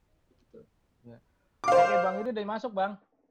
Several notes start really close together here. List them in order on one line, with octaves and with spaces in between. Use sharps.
D6 F5 C5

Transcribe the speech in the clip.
Ya. oke bang Yudi udah masuk bang